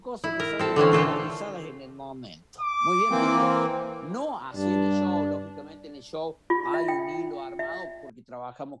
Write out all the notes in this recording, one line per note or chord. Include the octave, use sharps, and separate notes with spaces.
E4
A#4
C4 A4
D3 E3 C4 C#4
A#2 F4 A4 G5
D6
E3 A#3 C4
G2 D4
F4
E5
G5
E5